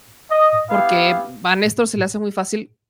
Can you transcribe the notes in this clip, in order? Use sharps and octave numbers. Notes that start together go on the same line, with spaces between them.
D#5
B3 E4 G4 F5